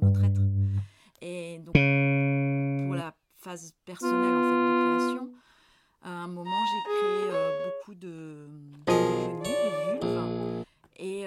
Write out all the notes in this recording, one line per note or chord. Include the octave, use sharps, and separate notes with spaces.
G2
C#3
B3 F4
A#5
G#4
C#5
B1 F3 G#4 A#4 D#5
C#5 D5
A#1 G#4